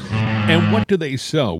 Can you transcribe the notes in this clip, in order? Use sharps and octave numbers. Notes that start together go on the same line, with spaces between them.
A2
A2
G#2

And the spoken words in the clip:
And what do they sell?